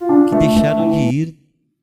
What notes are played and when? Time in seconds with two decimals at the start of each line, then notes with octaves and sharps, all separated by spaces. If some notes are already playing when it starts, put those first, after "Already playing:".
Already playing: F4
0.09 D4
0.32 A3
0.56 A3
0.79 E3